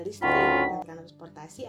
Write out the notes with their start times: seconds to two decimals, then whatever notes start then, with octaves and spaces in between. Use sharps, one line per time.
0.22 D2 D#3 F#3 C#4 F4 B5